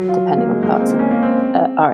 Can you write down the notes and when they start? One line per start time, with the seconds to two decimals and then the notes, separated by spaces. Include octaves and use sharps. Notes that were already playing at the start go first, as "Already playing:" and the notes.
Already playing: F#3
0.09 F4
0.38 A#3
0.51 G#3
0.63 G#3
0.72 A#3
0.80 C4
0.89 A#3
0.99 C#4
1.11 A#3
1.22 C4